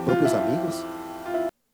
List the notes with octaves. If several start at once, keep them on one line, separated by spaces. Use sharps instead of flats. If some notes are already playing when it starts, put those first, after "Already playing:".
Already playing: F2 E3 G4
F4
E4
F4
F4
E4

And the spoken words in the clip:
propios amigos?